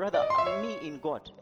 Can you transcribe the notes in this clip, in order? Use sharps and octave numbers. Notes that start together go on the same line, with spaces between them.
D5
D#5
C6
E5
C#5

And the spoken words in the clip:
rather me in God.